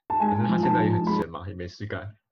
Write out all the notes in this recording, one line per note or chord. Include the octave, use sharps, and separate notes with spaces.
A5
G#3 G#5
F3
A5
F3
G#3 B5